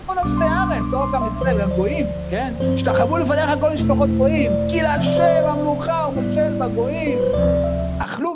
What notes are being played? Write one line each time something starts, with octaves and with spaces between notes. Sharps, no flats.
C2 B2 G3 B3 D4 D6
C6
D6
D6
D6
C6
E5
D2 D3 F3 C5
D5
G2 F3 C4 C5
C5
E2 B2 A3 E4
D5
C3 F3 C4 E5
D5
C5
D5
A2 G3 B3 E4
B4
C5
D2 C3 F3 C4 D5
E5